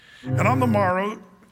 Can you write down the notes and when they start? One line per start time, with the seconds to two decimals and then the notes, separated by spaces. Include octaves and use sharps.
0.25 G#2 C3